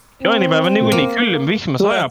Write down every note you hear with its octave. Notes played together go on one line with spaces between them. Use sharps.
C4
A#3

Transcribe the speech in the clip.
jaanipäev on niikuinii külm, vihma sajab.